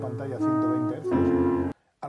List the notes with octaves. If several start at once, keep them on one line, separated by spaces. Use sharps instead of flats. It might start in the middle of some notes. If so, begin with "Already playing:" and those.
Already playing: A1 A2 A3
D#4
F#4
F#1 F2 C#3 A3 C4 F4